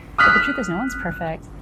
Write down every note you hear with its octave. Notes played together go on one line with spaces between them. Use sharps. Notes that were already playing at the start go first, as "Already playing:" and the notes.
D#6 F6 F#6 B6